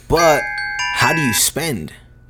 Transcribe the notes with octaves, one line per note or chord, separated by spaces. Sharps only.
G#5 G6 G#6 C7 C#7
G6
B5 A6 D7 F7
G#6 B6 E7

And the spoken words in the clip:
But how do you spend?